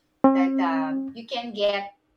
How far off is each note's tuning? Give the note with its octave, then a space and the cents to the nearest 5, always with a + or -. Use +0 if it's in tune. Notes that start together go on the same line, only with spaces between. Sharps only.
C4 +45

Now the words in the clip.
that um, you can get